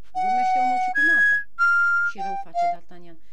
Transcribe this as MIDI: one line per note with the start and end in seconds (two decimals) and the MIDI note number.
0.15 0.92 78
0.95 1.36 92
1.59 2.08 89
2.18 2.40 79
2.54 2.69 77